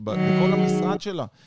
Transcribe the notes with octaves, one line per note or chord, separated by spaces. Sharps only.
D#3 F#3 G#3
D#4 G#4 D#5 F#5